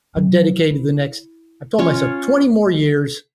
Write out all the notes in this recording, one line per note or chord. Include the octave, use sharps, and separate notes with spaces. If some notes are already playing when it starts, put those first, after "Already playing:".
F#3
E4
C#4 F4 C#5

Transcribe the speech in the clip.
I've dedicated the next, I've told myself 20 more years.